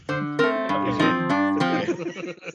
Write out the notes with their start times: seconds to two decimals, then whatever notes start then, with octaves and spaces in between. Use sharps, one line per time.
0.09 D3 C5
0.39 A3 C4 A#4
0.69 G2
0.99 F3 C4 D#4
1.29 G2 D4
1.60 F3 C4